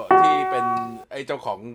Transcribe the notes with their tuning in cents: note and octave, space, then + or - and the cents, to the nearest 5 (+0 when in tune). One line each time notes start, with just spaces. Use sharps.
F#4 +30